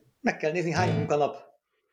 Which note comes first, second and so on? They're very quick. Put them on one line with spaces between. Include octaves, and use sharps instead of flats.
A2 G3 E3 B3 A#3